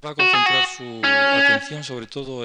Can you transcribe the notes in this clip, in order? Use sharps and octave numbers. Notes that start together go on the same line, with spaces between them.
F#4
G#4
F#4
C#4